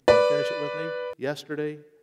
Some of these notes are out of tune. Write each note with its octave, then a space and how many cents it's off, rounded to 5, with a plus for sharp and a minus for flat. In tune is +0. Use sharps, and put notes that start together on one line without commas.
B4 +0 D5 +0